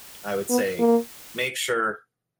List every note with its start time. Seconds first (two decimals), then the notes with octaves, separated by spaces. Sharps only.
0.50 B3
0.79 A#3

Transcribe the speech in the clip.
I would say make sure